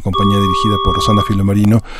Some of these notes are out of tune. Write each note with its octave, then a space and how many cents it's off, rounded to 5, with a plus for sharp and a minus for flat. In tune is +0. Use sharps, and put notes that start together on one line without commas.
G4 +0 C#6 +0